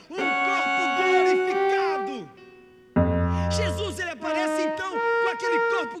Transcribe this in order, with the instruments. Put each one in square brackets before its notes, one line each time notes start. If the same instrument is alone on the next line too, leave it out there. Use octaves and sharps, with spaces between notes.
[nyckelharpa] C#4 F#5
[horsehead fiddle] F#4
G4
[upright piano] F2
[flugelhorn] D#4
A#4
A#4